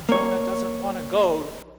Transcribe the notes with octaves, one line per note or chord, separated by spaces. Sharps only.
A#3 C#5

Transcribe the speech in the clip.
Jonah doesn't want to go